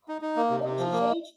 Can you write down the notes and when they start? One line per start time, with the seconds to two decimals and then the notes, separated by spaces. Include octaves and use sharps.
0.08 D#4
0.22 D#4
0.36 A#3
0.50 C3
0.64 C3
0.78 F3
0.92 A#3